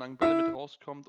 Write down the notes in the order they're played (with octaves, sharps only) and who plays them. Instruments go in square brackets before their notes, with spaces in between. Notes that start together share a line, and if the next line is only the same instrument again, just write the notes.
[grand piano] E4 E5